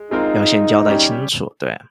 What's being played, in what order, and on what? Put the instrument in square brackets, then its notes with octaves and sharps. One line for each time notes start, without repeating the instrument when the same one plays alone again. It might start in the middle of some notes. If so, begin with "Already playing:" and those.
Already playing: [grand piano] G#3
[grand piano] G#3 C4 F4 A#4 [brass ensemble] D#4
[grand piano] G3 C#4 G4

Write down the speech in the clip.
要先交代清楚，对。